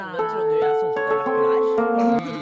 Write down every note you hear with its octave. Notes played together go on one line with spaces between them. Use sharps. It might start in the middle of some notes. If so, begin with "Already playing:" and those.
A4
F#5
C#5
A4
C4
A#3